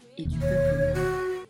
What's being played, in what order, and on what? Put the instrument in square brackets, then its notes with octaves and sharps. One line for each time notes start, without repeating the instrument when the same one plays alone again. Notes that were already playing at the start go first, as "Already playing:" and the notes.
[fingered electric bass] E1 D#2
[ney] C#5
F#4